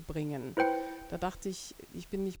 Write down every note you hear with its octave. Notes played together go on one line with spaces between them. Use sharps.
E4 B4 C5 G5 C#7